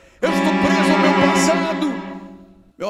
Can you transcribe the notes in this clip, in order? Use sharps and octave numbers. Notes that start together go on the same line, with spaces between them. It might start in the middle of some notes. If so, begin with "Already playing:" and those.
F#3 G3 C#4 E4